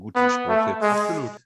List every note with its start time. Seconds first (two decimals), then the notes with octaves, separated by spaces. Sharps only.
0.16 B3
0.49 A3
0.82 G#3